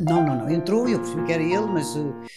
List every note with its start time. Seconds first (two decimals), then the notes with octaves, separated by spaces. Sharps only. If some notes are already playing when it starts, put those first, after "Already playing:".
0.07 F5
0.16 E4 G5
0.50 F3
0.84 A#2
1.17 A#2
1.51 A#2 A#5
1.68 A#5